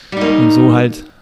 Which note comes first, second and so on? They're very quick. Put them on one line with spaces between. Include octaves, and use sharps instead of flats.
G3 D#4 A#3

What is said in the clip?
und so halt